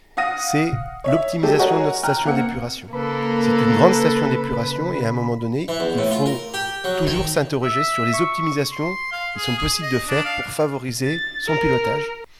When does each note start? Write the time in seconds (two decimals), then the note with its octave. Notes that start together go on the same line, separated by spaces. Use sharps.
0.17 F5 F#5 D#6 A#6 D#7
1.04 C#5 E5
1.43 F#3 G#3 G4 A4
1.59 F#4 A#4 C#5 D#5 F#5 G#5
2.03 G5 A#5 F6 F#6
2.25 A#3 C4 F#5 C#7
2.93 C#3 A#3 A4 B4 B5
5.68 E3
5.80 E2
5.98 A2
6.11 F4
6.26 A#4
6.54 G4
6.84 F#3
7.07 D#3
7.63 E5
8.14 C#6
8.72 C6
9.12 F5
9.37 G#4
9.58 G#4
9.82 D#5
10.08 D4
10.25 F5
11.05 A6
11.48 A#4